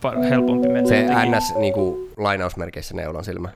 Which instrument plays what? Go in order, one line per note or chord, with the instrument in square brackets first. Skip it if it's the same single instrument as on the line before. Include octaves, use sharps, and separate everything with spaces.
[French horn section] B3 [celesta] E5
[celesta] F#4
C#5
F#4
F#5
A5
C#5
F#4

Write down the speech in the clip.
Niin helpompi mennä. Se jotenkin. NS niin kuin, lainausmerkeissä neulan silmä.